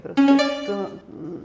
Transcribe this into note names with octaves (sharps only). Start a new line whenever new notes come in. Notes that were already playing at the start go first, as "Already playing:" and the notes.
C#4
C#4
D5